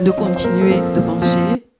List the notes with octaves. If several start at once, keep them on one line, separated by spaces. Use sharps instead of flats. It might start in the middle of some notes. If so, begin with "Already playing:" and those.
Already playing: C#5
D#5
F3 C4
C5
C5
A#2 A#4
A4
F3 C4
A#2
F3 C4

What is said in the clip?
de continuer de penser,